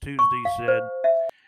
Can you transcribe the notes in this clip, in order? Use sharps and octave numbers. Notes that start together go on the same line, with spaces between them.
C#6
F5
C5
E5